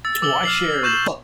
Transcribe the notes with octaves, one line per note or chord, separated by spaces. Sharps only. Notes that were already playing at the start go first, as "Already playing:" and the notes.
E6 A6
D6 E6 F#7 G7
F6 C7 F#7
C#6 G6 E7 F#7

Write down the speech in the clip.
well, I shared